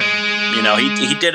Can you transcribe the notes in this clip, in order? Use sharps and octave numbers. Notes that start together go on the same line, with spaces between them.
G#3